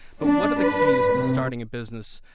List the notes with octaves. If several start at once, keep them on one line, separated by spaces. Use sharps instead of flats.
D4
B4
C3